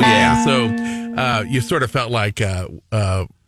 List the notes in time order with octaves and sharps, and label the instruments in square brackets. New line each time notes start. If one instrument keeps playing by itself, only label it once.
[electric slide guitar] A#3 A5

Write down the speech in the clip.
yeah. And so, uh, you sort of felt like, uh, uh,